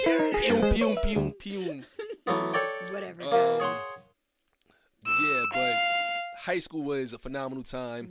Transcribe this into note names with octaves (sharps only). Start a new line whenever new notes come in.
E4
D#4
G#4
G2
G#3
C#5
E5
D2
E3 F#3 A3 B3
A4 C#5 D5 G5
A#3
G#4 C#5 F#5 C6
E6
F5